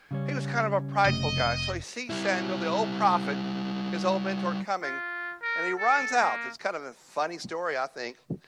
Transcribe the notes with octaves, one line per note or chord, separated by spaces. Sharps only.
C#3 G3 C#4
F1 C3 A3 D#5
G3 E4
F4
A#4
A4
A#3